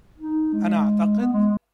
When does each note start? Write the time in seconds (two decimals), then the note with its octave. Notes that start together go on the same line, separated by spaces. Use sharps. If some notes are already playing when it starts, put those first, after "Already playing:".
0.20 D#4
0.53 G#3
1.20 B3
1.33 G#3